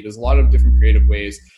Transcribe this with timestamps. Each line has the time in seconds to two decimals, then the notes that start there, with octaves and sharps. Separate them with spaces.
0.24 B1